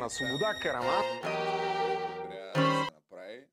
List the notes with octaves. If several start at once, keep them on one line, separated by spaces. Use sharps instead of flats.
A#6
A#2 C5 A#5
E2 F#3 G4 A#4 D#5
D#3 G3 C#4 C5 B5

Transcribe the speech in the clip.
на свобода, Караман всичко, което трябва да се направи